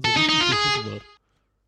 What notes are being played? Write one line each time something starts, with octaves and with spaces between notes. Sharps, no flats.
A4
D#4
D#4
F4
G#4